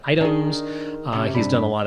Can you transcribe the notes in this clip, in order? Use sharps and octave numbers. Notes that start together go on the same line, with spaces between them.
D#3 D4 G#4
C3 C#4
G2 D4 B5